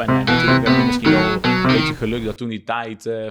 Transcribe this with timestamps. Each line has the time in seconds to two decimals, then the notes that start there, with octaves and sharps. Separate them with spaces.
0.08 C3
0.28 B2 E3
0.48 C3
0.67 C3 B3
1.06 D#3 F#3
1.44 B2 F#3
1.64 C3
1.70 D#3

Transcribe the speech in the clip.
En, en natuurlijk heb je misschien wel een beetje geluk dat toen die tijd eh,